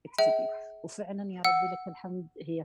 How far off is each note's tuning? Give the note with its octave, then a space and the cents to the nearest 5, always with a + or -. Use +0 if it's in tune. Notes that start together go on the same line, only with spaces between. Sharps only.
G#4 +20 E5 -35 G5 -40
F#5 +0 E6 +0